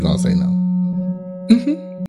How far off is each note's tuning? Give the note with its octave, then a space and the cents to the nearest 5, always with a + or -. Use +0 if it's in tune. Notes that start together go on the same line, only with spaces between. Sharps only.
F#3 -35
F#3 -15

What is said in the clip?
gonna say no. Mm-hmm.